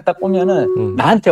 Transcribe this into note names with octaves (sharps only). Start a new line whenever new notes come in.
F#4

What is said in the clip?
딱 오면은 음. 나한테